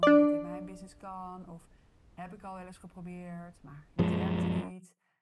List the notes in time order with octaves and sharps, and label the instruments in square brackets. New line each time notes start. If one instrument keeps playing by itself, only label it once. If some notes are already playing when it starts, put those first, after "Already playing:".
[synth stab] D4 D5
[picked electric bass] A#1 F#2 F3 G#3